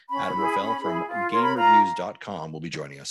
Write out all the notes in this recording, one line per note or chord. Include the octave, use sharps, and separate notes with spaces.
C#4 B5
E4 G#4
C#4
E4 G#4
F4
A#4 C#5 C6
B5
F4 A#5